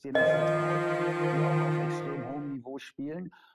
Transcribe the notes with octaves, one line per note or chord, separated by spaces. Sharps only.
D#3 F3 D#5